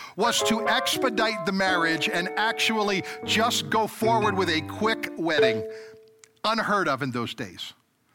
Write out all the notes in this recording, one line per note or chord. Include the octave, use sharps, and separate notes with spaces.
C#5 F#6
G#4 C#5 E5 C6
C5 C#5 F5 C6 D6 G6
D#4 F#4
E5 C6
D4 D#4 A4 F5 F#5
G#2 A#3
B2 F#4 C#7
G2 G5 C6 D#7
D4 F4
A4 E5